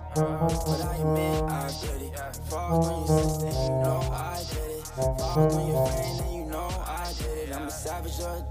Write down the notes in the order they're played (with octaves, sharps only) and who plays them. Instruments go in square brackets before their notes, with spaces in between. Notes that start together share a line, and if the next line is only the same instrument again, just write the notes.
[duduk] D#3
E3
D#3
D#3
E3
D#3
C3
C3
D#3
C3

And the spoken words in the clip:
But I admit I did it. Fucked on your and you know I did it. Fucked on your friend, and you know I did it. I'm a savage, a